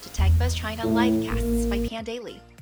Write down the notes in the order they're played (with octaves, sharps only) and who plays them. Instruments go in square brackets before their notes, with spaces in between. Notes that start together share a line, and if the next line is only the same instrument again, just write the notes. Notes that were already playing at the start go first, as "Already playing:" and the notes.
[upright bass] E2
[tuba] A2
[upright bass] A1 [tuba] A#3